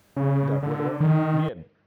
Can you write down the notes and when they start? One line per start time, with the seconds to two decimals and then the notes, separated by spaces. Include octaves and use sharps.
0.16 C#3
0.63 D3
1.00 D#3